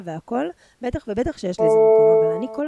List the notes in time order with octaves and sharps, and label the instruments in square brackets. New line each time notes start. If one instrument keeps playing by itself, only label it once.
[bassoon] A3